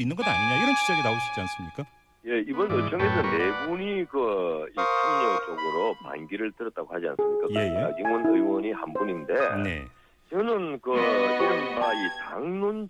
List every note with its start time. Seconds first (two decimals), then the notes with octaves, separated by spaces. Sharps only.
0.21 G#5 D6
2.53 B3
2.70 G#2 E3 D5
2.99 F#2 A2 B4 C#5 G5 A5
3.24 G3 A#4 B4 C#6
3.39 B4 D5 F#5
4.78 A#4 C5 F5 C#6 D#6
5.57 B5
7.19 G#4
7.56 E5
7.76 E5
8.05 G#5
8.25 E4
8.95 C5
9.40 D#6
10.95 B3 F#4 D#5
11.40 G4 C5 C#6
11.81 G5 A5 G#6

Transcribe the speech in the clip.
있는 것 아니냐 이런 지적이 나올 수 있지 않습니까? 예, 이번 의총에서 네 분이 그, 이 참여 쪽으로 반기를 들었다고 하지 않습니까? 그 예, 예. 나경원 의원이 한 분인데, 네. 저는 그, 이른바 이 당론